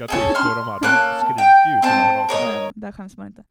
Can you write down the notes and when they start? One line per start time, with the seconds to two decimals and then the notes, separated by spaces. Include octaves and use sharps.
0.08 G#4 A4 C#5
0.35 C6 F6
0.83 A#3 C#4 A4 F#6
1.38 G5
1.82 C4 C5 A5
2.29 A#4 C#5 D#5